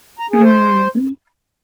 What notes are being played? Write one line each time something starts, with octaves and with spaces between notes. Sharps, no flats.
A#5
G#4
C5